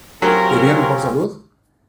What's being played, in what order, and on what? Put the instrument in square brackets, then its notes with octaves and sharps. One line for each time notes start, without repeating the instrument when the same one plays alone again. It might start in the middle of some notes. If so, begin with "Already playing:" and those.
[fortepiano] F#3 [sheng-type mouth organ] C4 C#4 F4 [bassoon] G4 [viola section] A#4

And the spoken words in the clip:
tenía mejor salud